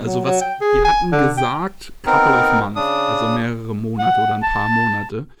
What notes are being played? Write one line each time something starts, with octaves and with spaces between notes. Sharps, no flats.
F#3
F#3
G5
G#4
G#5
D3
G5
B3 C4 D#4 A#4
C#3 D4 D#6
F#5
A5